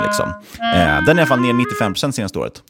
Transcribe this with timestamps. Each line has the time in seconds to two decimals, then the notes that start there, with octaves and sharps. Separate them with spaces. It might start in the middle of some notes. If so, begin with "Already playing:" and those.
Already playing: G#3
0.60 A#3
0.87 D#4
1.13 D#4
1.38 F4
1.64 G#4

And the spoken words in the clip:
Liksom. Eh, den är i alla fall ner 95% senaste året.